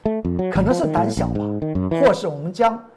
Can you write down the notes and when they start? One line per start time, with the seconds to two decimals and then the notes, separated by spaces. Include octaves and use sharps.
0.06 A3
0.25 F2
0.39 F#3
0.55 G#1
0.71 F3
0.83 D#3
0.97 A2
1.17 A#1
1.35 G#2
1.62 D#3
1.75 F#2
1.91 E3